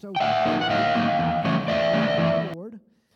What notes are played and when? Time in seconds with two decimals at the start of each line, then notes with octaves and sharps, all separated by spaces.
0.16 G5
0.20 A2 E5 F#5
0.45 F#3 A#3 D#4
0.61 F#5
0.70 A2 D#5 F5
0.95 F#3 A#3 D#4
1.19 E2
1.44 C#3 E3 A3 C#4
1.68 E2 D5 E5
1.94 C#3 E3 A3 C#4
2.18 E3